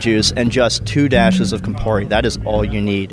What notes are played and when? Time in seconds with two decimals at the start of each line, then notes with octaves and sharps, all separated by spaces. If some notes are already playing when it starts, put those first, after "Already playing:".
0.04 C#3
0.19 E1
0.46 B1
0.81 G#2
1.14 F#3
1.43 F1
1.62 G#1
1.93 E3
2.14 B1
2.35 G#1
2.56 A#1